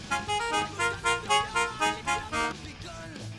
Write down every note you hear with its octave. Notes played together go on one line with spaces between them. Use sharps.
C#4 F4
G#4
A#4
D#4 G#4
F4 A#4
F4 A#4
G#4 C#5
F4 A#4
D#4 G#4
C#4 F4
A#3 D#4